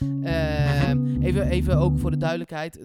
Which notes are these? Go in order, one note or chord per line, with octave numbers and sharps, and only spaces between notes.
C#3 C#4
D2
C#3
C#4
C#3 B3
D2
D2
D3 B3
D3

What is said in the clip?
Uh, uh-huh. even, even ook voor de duidelijkheid.